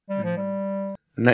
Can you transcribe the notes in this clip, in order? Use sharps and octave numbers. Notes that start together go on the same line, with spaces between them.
G3
F3
G3